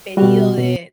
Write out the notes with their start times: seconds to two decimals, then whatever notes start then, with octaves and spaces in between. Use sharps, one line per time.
0.17 B2 G3 F#4
0.58 B2